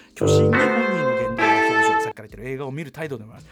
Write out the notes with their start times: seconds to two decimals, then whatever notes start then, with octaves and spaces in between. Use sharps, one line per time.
0.22 G1
0.53 A3 B3 F#4 C5
1.39 E4 G4 A4 A5